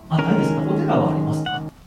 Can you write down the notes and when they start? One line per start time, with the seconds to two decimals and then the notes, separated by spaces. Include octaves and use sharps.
0.18 D#3 G#3 C#4 A#4
1.46 F#5